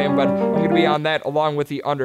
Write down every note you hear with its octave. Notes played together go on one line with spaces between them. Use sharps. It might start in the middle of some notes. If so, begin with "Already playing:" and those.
Already playing: C#3 G3 G4
C#4
G3
A#3
G3
F4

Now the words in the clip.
in, but I'm going to be on that along with the under.